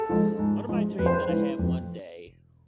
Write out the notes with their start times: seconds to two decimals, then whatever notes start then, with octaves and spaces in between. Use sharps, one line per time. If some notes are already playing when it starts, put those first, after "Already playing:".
Already playing: A4
0.09 F3 G#3
0.39 G#2
0.69 F3 G#3
0.99 F2 B4
1.06 C5
1.13 B4
1.29 E3 G#3
1.59 F2